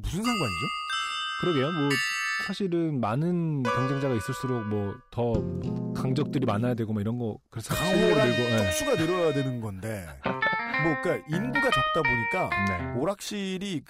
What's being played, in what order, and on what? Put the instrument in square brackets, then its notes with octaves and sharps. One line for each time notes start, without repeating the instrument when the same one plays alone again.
[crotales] D6 D#6 C7
E6 G6
D6 A6 B6 C#7 F7
[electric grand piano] B4 C#5 D6
[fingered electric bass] F#1 C3 F3
B2 F3 G#3
[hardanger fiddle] D#4 D#5
[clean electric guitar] C3
A4
A#3
C4
C#2
A#4
D#5
A#4
F4
C3